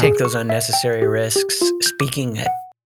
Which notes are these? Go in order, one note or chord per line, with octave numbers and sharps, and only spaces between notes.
G#4
C#6
E5
G5
G4
G4
F4
G6
D6
F#5